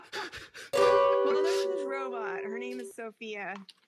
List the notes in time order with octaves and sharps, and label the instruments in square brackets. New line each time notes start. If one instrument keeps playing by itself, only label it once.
[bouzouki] G4 B4 C#5